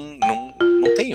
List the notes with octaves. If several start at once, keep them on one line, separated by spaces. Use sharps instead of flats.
G5
F4
A#4